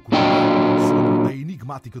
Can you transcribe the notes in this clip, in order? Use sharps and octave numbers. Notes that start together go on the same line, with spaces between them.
A#2 F#3 D4 F#4 D#5 G5